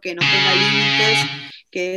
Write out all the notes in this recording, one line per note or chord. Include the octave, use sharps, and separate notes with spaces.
C#3